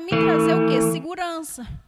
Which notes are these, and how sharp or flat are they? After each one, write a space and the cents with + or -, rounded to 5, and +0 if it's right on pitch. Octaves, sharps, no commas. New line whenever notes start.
E3 -20 A3 +35